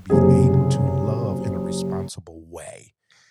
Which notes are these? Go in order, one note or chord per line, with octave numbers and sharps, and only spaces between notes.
F#1 C3 G#4